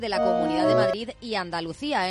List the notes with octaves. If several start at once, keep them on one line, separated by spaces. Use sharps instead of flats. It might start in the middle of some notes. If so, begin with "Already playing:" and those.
A#3 D#5 F#5
D#4
B2 C#5 E5